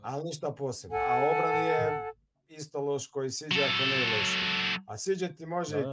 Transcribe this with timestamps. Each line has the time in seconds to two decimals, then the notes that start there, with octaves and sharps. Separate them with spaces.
0.91 A4 F#5 G#5
3.51 F#3 A4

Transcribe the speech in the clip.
Ali ništa posebno. A obran je isto loš koji CJ ako ne i loši. A CJ ti može da, i da.